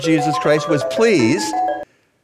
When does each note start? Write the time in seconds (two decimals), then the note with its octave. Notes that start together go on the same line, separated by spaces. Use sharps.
0.04 B4
0.18 F#5
0.33 C6
0.45 D5
0.58 D6
0.69 C5
0.81 E5
0.97 C#5
1.19 E4
1.38 D#4
1.53 F#5
1.68 D5